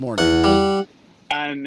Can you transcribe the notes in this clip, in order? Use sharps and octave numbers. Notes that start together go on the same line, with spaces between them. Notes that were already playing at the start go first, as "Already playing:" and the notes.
E2 F#5
G3